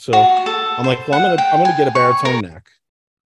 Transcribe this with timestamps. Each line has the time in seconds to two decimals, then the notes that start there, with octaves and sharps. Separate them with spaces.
0.13 F#4
0.46 A4
0.84 C5
1.13 F#5
1.38 G5
1.65 G#5
1.95 C#6
2.25 A#4